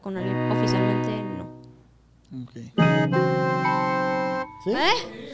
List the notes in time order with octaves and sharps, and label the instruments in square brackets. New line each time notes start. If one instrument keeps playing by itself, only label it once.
[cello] B2 D#4
[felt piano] B1 C#3 D#7 [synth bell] E3 F#7 [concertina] D#4 G#4
[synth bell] E3 F#4 [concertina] C4 C5
[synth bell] A5 B5 C#7